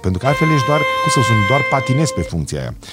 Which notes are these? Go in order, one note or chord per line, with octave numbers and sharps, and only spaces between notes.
C5 C6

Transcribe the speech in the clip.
Pentru că altfel ești doar, cum să spun, doar patinezi pe funcția aia.